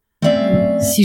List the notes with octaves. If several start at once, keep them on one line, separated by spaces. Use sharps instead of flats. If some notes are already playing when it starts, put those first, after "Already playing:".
A3 C4 C#4 D5 E5 F5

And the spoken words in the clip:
Euh, si